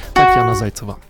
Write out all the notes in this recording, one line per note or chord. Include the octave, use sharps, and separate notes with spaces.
F#4